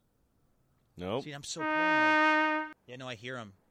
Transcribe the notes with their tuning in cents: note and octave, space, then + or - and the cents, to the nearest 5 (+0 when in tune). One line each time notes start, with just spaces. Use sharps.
D#4 -10